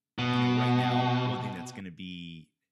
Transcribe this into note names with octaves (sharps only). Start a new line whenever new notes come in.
B2